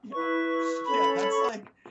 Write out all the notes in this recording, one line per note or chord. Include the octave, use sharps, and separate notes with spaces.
E4 B4 C#6
C#4 A4 C#5 B5
B5
C#6